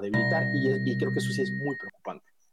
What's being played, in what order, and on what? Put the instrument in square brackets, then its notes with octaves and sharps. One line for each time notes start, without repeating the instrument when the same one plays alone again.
[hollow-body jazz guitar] C2 [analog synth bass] B2 [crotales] A#6